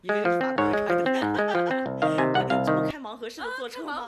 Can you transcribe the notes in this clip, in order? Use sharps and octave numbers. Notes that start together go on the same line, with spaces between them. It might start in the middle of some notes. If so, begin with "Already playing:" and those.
G#3
F3
C4
G#2 C#5
G#3
F3
C4
G#2
G#3
F3
C4
C2
D#3 F5
C3 G#5
C2 F#5
C2 F5
D#3